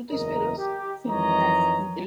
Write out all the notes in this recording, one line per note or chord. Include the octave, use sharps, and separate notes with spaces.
F#1 E2 A#4 D#5 A#5
G4
F2 D#3 E3 C#5 D#5 A#5